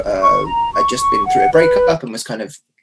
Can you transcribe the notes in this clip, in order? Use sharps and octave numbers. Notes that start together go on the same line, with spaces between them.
C#6
A#5
C#6
F#5
B4